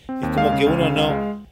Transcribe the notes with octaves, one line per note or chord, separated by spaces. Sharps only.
C4
D#2
G#3 F5
C#3
C#2
C#3
C#2
G#3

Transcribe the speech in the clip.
Es como que uno no